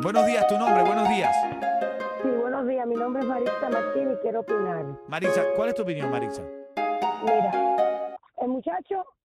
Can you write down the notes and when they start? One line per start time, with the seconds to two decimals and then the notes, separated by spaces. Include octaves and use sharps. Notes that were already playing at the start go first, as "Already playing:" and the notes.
Already playing: D#4 A#4
0.16 D#5 F#5
0.41 D#5 F#5
0.66 F4 G#4 F5 G#5
0.85 F5 G#5
1.05 F#5 A#5
1.24 F5 G#5
1.43 C#4 F4 A#4
1.62 C#5 F5
1.81 C5 D#5
2.00 C5 D#5
2.19 C#4 G#4
2.95 D#4 A#4
3.21 C5
3.46 C5 D#5
3.71 D#4 A#4 C#5
4.48 F4 G#4
5.24 F4 G#4 C#5
6.00 C#4 G#4
6.77 D#4 G#4 F5 G#5
7.02 F#5 A#5
7.27 F5 G#5
7.52 C#4 F#4 A#4 F5 G#5
7.78 D#5 F#5